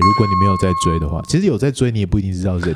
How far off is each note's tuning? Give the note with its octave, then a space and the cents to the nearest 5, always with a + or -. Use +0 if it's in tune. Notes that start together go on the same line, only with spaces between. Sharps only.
C#6 -45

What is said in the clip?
如果你没有在追的话， 其实有在追，你也不一定知道谁。